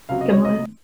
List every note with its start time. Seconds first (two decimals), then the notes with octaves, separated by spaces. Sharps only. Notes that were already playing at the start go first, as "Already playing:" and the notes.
0.09 C#2 C3 F#3 F5
0.21 D#5
0.33 C#5
0.45 D#5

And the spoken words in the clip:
Genau.